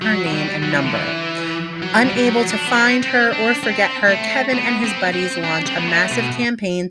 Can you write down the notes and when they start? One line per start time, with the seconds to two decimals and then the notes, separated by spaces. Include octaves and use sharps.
0.02 F#3
0.26 F#3
0.33 G3
0.63 F#3
0.73 E3
0.84 D3
0.93 E3
1.82 F#3
2.05 G3
2.17 G3
2.28 F#3
2.50 D4
2.67 B3
2.73 C4
3.03 C4
3.33 D4
3.63 C4
4.08 A3
4.54 B3
4.84 C4
5.14 C4
5.44 D4
5.67 C4
5.78 B3
5.89 A3
6.11 B2